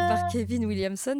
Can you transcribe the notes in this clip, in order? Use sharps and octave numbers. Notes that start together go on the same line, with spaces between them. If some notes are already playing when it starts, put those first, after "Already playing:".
Already playing: F#2 F4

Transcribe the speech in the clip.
par Kevin Williamson,